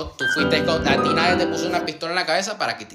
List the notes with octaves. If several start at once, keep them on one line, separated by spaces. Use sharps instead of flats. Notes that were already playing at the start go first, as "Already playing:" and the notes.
G6
F#6
F#2 D3 G3 B3 F6
G#1 G#2 D#3 G3 B3
D#6
E6
F6
G2 E3 G3 F#6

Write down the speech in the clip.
tú fuiste a ti nadie te puso una pistola en la cabeza para que te